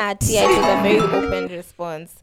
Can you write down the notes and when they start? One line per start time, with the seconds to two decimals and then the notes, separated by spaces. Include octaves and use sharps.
0.41 E4 B4 F#5 G#5 A5 C#6
0.62 B3 C#5 E5 G#5 B5
0.75 G3 A3 C#4
1.00 E3 F#3 G4 E6
1.14 C#4 A#4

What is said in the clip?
Heart, yeah, it was a very open response.